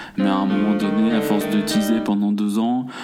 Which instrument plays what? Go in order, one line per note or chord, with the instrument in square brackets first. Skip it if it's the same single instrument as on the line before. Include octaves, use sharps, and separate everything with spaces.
[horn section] F3 [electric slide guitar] C4
[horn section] F3 [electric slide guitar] A3
[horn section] D#3 [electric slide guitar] A3
[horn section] D3 [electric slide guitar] D#4
[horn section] D#3 [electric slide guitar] A3
[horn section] G3 [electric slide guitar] D#4